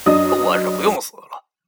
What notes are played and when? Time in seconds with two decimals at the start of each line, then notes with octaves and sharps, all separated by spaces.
0.06 F#2 D4 D#5 D#6